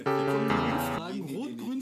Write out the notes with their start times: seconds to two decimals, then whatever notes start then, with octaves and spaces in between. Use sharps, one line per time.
0.06 C#3 G4 A4
0.27 C#3
0.50 E2
0.71 E2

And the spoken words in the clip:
kommen die Umfragen, Nee, nee, nee, Rot-Grün nein.